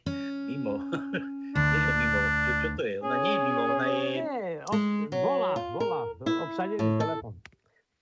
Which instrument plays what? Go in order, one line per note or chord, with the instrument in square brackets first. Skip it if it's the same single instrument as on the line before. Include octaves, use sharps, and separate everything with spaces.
[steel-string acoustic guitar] C#4
[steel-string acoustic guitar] D2 [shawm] D4
[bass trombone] C#4 [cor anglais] G#4 [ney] C#5
[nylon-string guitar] G#3
F#3
F4
A#4
E4
A2
A4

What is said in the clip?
mimo. nie, že mimo. Čo, čo to je? Ona nie je mimo, ona je... Nie, ob, volá, volá, obsadený telefon.